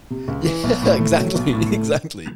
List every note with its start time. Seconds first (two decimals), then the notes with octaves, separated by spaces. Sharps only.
0.10 C3
0.28 C#2
0.45 E3
0.64 B1
0.82 A2
0.99 A3
1.17 F#3
1.35 B1
1.53 A2
1.71 A3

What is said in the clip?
Yeah, exactly. Exactly.